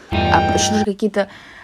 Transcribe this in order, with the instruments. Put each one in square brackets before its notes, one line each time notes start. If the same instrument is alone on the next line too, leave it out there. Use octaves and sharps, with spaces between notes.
[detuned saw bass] E2 [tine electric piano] G2 F4 A4 [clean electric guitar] G3 A3 D#4 [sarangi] G5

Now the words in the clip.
А еще же какие-то